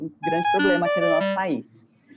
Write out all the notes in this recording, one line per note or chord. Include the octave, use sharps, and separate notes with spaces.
G#5
G#5
D4
D5
D5
G3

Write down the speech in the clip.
Um grande problema aqui no nosso país.